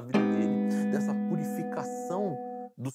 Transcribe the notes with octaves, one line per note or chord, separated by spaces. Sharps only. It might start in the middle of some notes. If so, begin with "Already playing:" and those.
G#3 B3 C4 D#4 G4